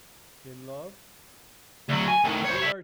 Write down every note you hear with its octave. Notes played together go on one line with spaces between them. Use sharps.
D2 F#3
G#5
A2 D#3
C5 C#5
C#5 E5